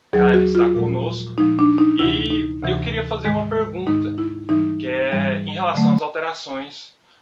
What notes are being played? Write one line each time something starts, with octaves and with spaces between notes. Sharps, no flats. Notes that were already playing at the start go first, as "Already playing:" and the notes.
D#2 D#3 F#3 G#4
F#4
F4
A#2 F3 G#3
A#2 F3 G#3 D#4
D4
D#4
D2 C3 E3 E4
D#4
D2 C3 E3
G#2 D#3 G#3
G#2 D#3 G#3 D#4
E4
G#2 E3 G3 D#4
G#2 E3 G3
D3 F#3 A3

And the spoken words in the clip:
cá ele está conosco. E eu queria fazer uma pergunta, que é em relação às alterações